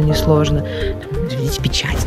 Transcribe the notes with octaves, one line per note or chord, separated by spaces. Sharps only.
F#2 A3 D4 A4 A#4 D#5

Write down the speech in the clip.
несложно. Там, печать.